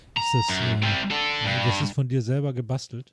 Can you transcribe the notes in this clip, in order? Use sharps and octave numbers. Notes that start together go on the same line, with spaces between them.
A#5
F#2
C3 G3
D4 A4
G2